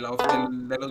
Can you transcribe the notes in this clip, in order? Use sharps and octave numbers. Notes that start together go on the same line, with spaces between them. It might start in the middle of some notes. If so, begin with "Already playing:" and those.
C#3 B3 D4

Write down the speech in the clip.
los